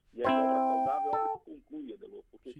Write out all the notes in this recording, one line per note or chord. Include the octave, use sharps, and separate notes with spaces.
C4 E4 C5 G5
A4